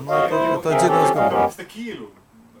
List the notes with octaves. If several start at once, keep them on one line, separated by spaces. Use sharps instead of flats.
F2 F#4 C#5 D#5 F5
E4 C5
C#3 C4 G#4 A#4 E5
C4 C#4 G4 A4
A2 F#3 G3 C#4 D#5 F5
G#3 B3 C#4 G4 A#4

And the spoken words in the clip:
Но Не, это, это вот- отдельный разговор. Там